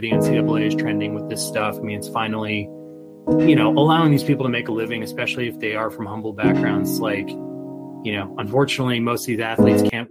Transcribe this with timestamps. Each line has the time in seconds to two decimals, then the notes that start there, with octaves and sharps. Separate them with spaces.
0.11 D#3 G#3 B3 D#4
3.27 D#3 B3 D#4
6.43 C#3 F#3 D#4
9.58 G#2 G#3 B3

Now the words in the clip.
the NCAA is trending with this stuff. I mean, it's finally, you know, allowing these people to make a living, especially if they are from humble backgrounds, like, you know, unfortunately, most of these athletes can't